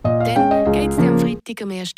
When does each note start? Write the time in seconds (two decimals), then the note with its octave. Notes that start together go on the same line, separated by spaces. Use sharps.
0.04 A#2 D#5
0.20 F5
0.36 G#3 C#4 G5
0.51 D#5
0.65 C#2 G#4
0.97 C#3 F3 A#3